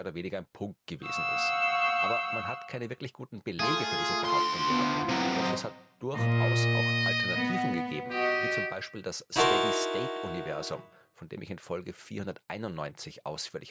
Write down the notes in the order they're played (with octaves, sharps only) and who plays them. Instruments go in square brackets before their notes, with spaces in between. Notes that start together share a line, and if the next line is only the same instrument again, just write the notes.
[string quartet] F5 F#5 C#6 D#6 E6 G6
[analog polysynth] A3 F4 [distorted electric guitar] G#4
[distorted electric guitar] D2 C6
[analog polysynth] B3 E4 F4
[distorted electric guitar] C3 F#3
[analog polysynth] C5 D#5
[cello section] A#2 [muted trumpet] D#5
[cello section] B3
[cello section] F#4 D#5 [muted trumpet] G4
[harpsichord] D#4 E4 F#4 A#4 A5 C6